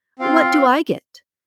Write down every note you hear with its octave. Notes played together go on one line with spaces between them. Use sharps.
C4 F4 F5
C4